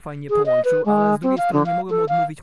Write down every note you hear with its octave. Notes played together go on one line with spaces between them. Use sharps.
G#4
D#5
B4
G#3
C4
F5
D3
F5
A4
F5